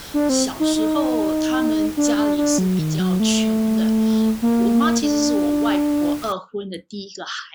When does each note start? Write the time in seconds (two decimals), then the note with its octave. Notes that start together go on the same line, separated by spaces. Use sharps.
0.14 D4
0.29 C4
0.60 D#4
0.76 D#4
1.97 D4
2.17 D4
2.38 D4
2.58 F#3
2.79 D#3
2.99 F#3
3.20 A3
4.42 A#3
5.02 D4